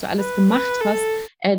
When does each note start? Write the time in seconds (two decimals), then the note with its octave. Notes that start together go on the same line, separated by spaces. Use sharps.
0.19 B4
0.50 B4
0.81 A4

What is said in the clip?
du alles gemacht hast, äh,